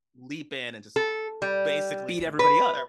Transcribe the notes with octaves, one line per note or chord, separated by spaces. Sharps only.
A4
G3
B4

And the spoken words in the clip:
leap in and just basically Beat everybody up, sev-